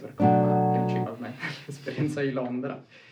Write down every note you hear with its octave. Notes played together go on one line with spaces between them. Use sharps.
B2 F#3 A3 D4